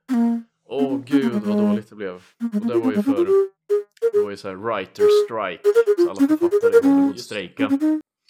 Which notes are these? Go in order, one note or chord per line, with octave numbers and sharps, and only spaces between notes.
C4
A#3
C4
C#4
C#4
A#3
G#3
G#3
A#3
G#3
A#3
F4
C4
G#3
C#4
F4
G4
G#4
A#4
G#4
G#4
G#4
A#4
G#4
F4
C#4
D#4
F4
G#4
A#4
A#4
C#4
C#4
C#4
D#4